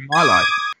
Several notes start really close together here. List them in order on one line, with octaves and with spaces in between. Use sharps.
G#6 D#6 D6